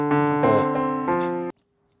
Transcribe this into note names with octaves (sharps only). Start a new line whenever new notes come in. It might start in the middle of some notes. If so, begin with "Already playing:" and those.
Already playing: D3
D3
C4
C4
F3